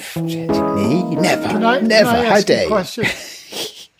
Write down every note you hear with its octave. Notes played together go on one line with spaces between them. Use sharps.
E3
G#3 C#4 E4 G#4
A#3
D#4 A#4
F#3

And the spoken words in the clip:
me never, Can I, never. can I How ask dare a you? question?